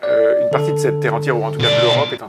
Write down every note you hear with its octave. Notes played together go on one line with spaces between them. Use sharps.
D5
D3 A4
B2 D5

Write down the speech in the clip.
Euh, une partie de cette terre entière, ou en tout cas de l'Europe, est en